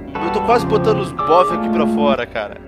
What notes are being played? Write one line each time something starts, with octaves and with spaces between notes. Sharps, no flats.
G3 F#4 A4 B4
C#3 F3 C4 G4
G#4 D5 D6 E6
G#3 A3 F4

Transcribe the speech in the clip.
Eu tô quase botando os bof aqui pra fora, cara.